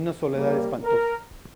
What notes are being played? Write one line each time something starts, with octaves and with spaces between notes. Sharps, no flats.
C3 G3 A#3
A#4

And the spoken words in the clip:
una soledad espantosa.